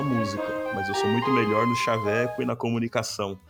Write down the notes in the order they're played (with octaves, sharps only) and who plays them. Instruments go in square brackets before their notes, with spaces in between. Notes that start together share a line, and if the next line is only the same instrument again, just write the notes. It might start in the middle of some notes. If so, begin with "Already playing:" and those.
Already playing: [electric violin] C#5
[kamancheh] C#4
[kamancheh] D#4 [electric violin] C5
[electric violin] G5
[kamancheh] G4 [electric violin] A#5
[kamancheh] G#4 [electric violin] C6
[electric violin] C6
[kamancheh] D#5 [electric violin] G#5